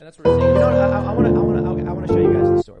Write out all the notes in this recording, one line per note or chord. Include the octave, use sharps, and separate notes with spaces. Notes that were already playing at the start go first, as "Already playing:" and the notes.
E2 B2 B4
C5
D5
C5
E1 D2 D3 F3
G1 F2 D3 F3 A4
G4
F4